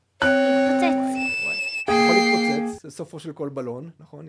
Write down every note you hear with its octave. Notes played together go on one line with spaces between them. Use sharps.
C4 C#5 F#6
E7
A#3 G#4 G5 C7